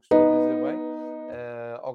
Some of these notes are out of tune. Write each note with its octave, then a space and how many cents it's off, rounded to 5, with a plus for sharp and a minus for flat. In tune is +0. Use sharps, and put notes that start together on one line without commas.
B3 -15 D#4 +0 B4 +0